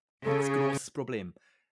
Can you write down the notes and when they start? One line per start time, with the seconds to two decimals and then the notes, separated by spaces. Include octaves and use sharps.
0.25 C#3 A4
0.48 G#4